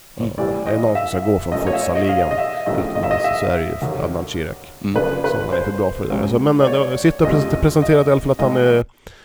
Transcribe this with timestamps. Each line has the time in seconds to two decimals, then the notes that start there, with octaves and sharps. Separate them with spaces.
0.38 A2 E3 G3 D5
0.66 D#5
0.95 E5
1.52 A#2 F3 A3 C#4 D#5
1.67 C#5
1.73 E5
1.81 D#5
1.95 D#5
2.09 F5
2.31 D#5
2.38 E5
2.66 A#1 A2 F3 A3 C#4 D#5
2.95 D#5
3.03 E5
3.11 D#5
3.24 E5
3.81 D#2 D3 F#3
4.95 F#2 C#3 F3 A#3 D4 B4
5.24 B4
5.52 C5
6.10 C#2 C#3 F#3
6.61 D5
6.67 C#5
7.25 E2 C3 F3 G#3 C#4 D#5
7.82 D#5
8.39 A2 E3 G#3 D#5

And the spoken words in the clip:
Mm. Ja, är det någon som ska gå från futsalligan utomlands så är det ju Adnan Chirac. Mm. Så han är för bra för det där. Alltså, men äh, City har present- presenterat i alla fall att han är